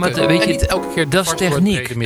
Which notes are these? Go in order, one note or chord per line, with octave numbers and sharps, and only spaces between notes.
D5
E4 G4 B4 C#5
C#4 F4 G#4 B4
F4 G#4 B4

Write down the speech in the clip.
maar weet en je, niet elke keer Dat is techniek.